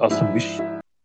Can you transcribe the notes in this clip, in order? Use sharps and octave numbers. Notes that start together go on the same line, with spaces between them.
G#2 F3 G#3 D4 E4 E5
E4 E5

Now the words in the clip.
олон биш.